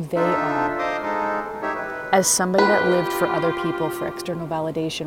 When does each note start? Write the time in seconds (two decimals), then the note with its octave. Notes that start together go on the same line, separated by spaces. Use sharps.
0.16 D4 D#4 F4 A4 E5
0.79 C5 D#5 F5 C6 D6 D#6
1.03 G#3 D#4 A4
1.62 D#4 G4 C#5 E5
1.75 B4
2.58 F4 G4 B4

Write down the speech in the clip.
they are as somebody that lived for other people for external validation,